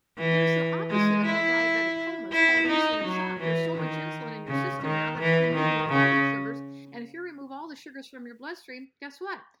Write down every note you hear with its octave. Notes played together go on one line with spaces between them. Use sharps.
E3
G#3
E4
E4
D#4
F#3
E3
D#3
C#3
D#3
E3
D#3
C#3